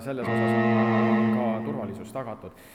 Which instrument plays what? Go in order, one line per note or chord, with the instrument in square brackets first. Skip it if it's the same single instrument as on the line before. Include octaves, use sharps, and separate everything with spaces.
[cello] A#2 A3